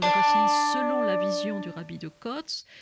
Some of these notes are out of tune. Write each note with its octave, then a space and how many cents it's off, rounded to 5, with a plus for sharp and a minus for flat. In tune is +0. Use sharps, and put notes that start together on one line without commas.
D4 +5